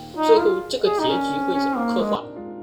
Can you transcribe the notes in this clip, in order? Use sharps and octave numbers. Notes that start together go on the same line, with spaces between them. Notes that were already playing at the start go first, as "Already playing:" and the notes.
D#4
F4
G#4
D#4
C#4
C#4
A#3
G#3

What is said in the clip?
最后这个结局会怎么刻画，